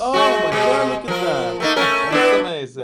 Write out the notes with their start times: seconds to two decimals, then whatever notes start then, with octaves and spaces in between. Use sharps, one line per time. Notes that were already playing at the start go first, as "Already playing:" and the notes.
0.14 G#3 F#4
0.52 B2 G#3
1.08 F3 A#4
1.60 A3 A#3 D#4
1.76 A3 C#4 A#4
2.10 B3 D4 E4